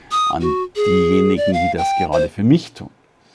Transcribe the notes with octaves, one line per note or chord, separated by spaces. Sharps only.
D#6
F#4
G#4
D5
F5
G5
C5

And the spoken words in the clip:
an diejenigen, die das gerade für mich tun.